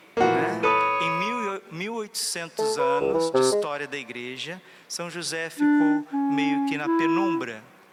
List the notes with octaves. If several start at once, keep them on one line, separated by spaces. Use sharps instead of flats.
A#2 E3 F3 A#3 F#4
A4 B4 C#5 B5 D#6 D#7
A3
B4
C#2
E3
C3
G#3
D4
C#4
E4